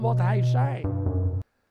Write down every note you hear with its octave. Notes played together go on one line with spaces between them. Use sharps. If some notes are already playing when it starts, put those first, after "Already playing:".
Already playing: B2
G2
F#2